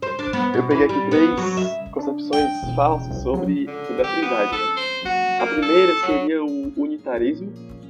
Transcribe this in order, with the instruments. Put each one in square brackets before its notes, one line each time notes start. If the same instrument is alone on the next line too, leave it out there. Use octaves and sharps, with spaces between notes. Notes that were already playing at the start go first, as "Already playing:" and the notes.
[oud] C5
D4
B3
B2
E3
G3
B3
F#3
E5
[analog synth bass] D4
[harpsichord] G5
[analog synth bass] E1
C2
F#3
[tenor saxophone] D3
G4
B3
A4
C5
F#4
A#3
A4
F#3